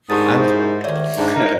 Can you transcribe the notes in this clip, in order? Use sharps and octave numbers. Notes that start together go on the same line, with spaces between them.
G#2 D4 G4 A#4 C#6 D#6 A6
F#2 E4 C5
D2 D#3 C#5 D5 E5
G#2 D4
D#4 A#4